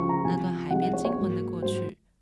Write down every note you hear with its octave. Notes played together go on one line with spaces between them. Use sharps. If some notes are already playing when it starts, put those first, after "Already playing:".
Already playing: C#2 C#3 F3 C#6
A#5
C2 C3 F3 C4 F4 G#5
C2 C3 F3 G#3 D#4 F#5
F#5
C#5
C#5
G#2 F#3 A#3
G#2 F#3 C5